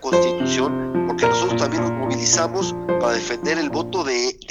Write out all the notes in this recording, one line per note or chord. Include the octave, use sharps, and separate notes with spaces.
F3 C5
C3
C3
F3
A#2 A#4
A#2
A#2
A#2
A#2
F3
F3 C5
F3
F3
A#2